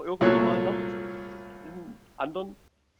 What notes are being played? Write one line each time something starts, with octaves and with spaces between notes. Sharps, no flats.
C2 A#2 F#3 A3 C#5 F#6